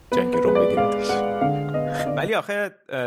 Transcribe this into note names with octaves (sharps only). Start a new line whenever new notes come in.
B3 B4
B4
G#3 B4
D5
G#3 F5
G#3 F#5
D3 F5
B3 D#5
D#5
D3 D5